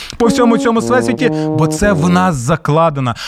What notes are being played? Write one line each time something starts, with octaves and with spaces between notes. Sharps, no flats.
C#4
A#2
D#3
F#2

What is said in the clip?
по всьому цьому всесвіті, бо це в нас закладено.